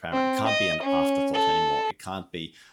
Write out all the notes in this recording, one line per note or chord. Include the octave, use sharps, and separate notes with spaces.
C4
D#5
C#4
A4